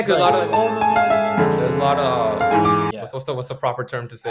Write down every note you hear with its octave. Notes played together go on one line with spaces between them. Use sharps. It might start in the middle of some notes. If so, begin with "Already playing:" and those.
F5
A2 G#3 G#5
A5
G#5
F5
E5
F2 D3 G#3
F5
G#2 E3 G#3 G#5
D6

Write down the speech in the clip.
Because like, a lot of like, "Oh no, no, I did not mean it." there's a lot of uh, like, yeah, what's, what's the what's the proper term to say?